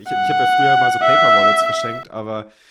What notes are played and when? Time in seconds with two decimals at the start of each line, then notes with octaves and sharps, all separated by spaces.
0.09 F#5
1.02 E5